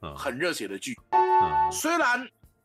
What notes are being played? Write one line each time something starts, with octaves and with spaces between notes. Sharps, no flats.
F#4 A5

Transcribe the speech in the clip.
很热血的剧，嗯，虽然